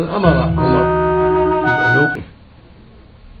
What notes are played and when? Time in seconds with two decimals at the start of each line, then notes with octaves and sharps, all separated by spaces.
0.24 D2 E3 F#6
0.58 D#4 F#4
1.65 F#5